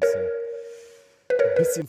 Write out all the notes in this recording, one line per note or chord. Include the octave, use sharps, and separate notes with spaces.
A#4 C#5
B4
A#4 C#5
B4